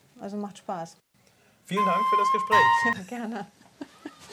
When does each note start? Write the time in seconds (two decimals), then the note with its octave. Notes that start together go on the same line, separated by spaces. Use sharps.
1.77 C6
2.52 A#5 C6 A#6